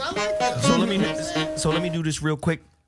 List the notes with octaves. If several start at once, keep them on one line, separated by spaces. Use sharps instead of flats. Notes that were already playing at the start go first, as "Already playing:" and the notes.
G#3
B3
C#4
D#3
D#3
D#3